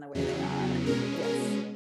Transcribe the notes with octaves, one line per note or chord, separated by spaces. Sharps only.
E2 C#3 F#3
B2 G#3 C#4 A#4
A#4